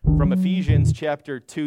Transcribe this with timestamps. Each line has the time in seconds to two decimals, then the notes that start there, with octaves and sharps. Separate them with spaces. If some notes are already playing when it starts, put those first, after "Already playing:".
0.04 F#1 C#2 D#3 D4
0.25 F#3
0.68 F2 A#2 D3 D#3